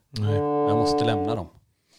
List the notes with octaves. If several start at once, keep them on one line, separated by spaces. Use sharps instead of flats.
D3